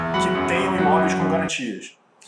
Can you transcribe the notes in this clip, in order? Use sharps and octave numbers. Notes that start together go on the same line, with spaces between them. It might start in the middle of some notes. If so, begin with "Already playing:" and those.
Already playing: E2
F#3 F#5 B5
F#2
F#2
F#3
F#2
F#2